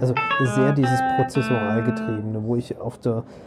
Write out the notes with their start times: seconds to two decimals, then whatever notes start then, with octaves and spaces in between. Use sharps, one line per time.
0.17 A4
0.31 C#5
0.45 G#3
0.84 C4
1.35 A3